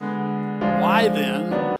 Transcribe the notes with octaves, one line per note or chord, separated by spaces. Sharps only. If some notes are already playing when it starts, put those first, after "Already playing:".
Already playing: D3 G#3 B3
F3 G#3 D4 F4
D#3 F#3 B3 D4